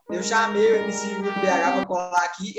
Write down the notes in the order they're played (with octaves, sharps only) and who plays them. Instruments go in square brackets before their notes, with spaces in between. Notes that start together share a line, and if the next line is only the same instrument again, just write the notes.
[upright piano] G#3 [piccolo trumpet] A#4
[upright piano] G3
G#3
G3
[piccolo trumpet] G4
[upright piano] G3
C#4
C4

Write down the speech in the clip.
Eu chamei o MC Yuri BH pra colar aqui.